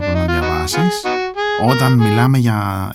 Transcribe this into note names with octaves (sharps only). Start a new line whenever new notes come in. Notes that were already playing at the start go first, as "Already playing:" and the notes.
D4
D#4
F4
B3 D#4 F#4
B3 F4 G#4
B3 D#4 F#4
G#4
A#4
G#4